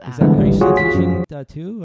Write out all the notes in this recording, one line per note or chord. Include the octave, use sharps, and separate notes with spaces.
D3 E3 F3 G#3 A3 B3
G#1 C#2 G3
F4 F#4 G#4 C#5
B6
F#2 F3